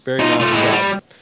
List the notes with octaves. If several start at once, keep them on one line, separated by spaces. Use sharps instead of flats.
D#4 F4
A3 F4
A2 G#3
G3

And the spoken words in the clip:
Very nice job.